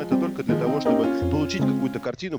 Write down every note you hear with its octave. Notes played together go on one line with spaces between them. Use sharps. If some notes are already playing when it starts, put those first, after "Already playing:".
Already playing: F3 G#3
G3 C4
D#3 F3 G#3
C4 D#4
A#3 C4 C#4 D#4 G4 A#4
C#4 F4
F2
C#3 G#3 C4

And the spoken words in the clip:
это только для того, чтобы получить какую-то картину,